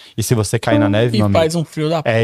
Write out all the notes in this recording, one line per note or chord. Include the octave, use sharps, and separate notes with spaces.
D4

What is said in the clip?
E se você cair na neve, E meu amigo, faz um frio da é porra.